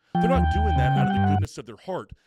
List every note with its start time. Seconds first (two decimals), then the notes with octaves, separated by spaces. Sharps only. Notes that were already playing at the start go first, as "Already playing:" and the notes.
0.15 F3 G5
0.35 D#2
0.55 D#2
0.76 C#3
0.96 G3 F#5
1.10 G5
1.17 G2
1.24 F#5